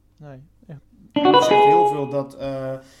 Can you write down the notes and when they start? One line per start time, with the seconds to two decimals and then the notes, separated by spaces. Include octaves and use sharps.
1.16 D4
1.25 F#4
1.34 B4
1.42 D#5
1.51 G#4